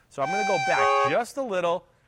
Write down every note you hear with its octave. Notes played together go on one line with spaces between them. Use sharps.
G5
G#4 C#5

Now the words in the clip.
So I'm going to go back just a little,